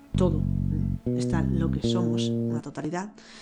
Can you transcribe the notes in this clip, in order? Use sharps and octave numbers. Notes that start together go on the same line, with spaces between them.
F#1
B2
C2
A#2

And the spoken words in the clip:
todo, está lo que somos, una totalidad,